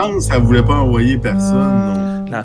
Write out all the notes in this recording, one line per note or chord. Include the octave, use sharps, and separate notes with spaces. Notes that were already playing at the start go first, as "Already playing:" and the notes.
G#1
G3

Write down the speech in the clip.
France, elle ne voulait pas envoyer personne non La